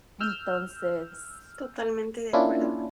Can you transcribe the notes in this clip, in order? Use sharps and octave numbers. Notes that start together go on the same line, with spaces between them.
E6 F6 G6
A#3 C#4 D4 E4 F4